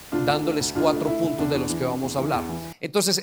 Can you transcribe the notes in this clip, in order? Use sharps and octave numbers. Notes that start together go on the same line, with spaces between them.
D2 D4 F4
D2
D4
A3
D2
D2 D4 F4
A3
A3 E4
D3
E2 D4
E2
E3
C3
E2
E3
E2
E3